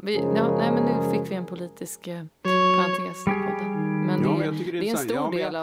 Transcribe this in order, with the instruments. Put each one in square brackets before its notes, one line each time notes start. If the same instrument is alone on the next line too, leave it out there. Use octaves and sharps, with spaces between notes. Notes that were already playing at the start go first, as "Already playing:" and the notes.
[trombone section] F#2 C#3 F3 G#3 G#4 A#4
[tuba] F#3 [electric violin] C#5
[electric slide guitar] G3 G4 G#4
[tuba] D#3